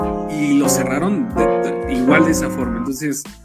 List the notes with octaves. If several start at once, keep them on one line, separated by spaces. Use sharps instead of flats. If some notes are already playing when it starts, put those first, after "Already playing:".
Already playing: F3 G#3 D#4 G#4
C3 F#3 C#4 F#4 C5
F3 A#3 F4 A#4 C#5
G#2 F#3 C4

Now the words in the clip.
Y lo cerraron igual de esa forma. Entonces,